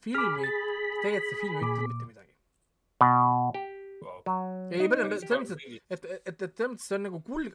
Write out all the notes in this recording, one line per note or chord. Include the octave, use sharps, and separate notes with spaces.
G#4 B5 D6 F6
A6
A#2 D6
B2
G4
F#3
D#4
G4